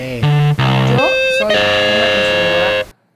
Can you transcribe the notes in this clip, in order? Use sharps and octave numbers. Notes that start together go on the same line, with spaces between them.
D3
C2
C5
C5 D#5